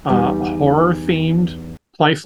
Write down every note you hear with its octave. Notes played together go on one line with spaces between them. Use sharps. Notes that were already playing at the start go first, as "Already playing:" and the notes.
E2 G3 D#4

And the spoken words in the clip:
uh, horror themed place